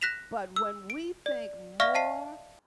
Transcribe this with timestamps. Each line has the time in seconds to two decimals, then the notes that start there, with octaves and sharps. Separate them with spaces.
0.01 F#6 A#6 B6 E7 F7
0.56 E6
0.90 D7
1.26 D5
1.80 D5 E5 F5 C#6 F6 A#6
1.94 D#5 F5 A5 C7